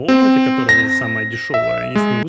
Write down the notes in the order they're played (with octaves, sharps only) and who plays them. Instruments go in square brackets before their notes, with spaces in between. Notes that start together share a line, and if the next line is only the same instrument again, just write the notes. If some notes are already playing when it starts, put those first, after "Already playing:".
[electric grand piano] C4
A#6
E5
G#3